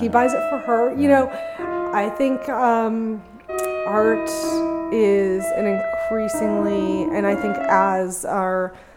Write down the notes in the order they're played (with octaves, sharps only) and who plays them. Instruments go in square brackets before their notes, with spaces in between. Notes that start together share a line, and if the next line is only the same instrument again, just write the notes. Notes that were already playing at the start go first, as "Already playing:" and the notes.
Already playing: [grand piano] D#4
[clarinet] E5
D#5
E5
D5
E5
[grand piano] F4 [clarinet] D#5
[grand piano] F#4 [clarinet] D#5
[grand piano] E4
E4
[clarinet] E5
[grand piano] D#4
E4
D#4
E4
D#4
E4
D#4
[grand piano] C#4 [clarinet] F5
[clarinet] E5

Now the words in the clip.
he buys it for her. You know, I think um, art is an increasingly, and I think as our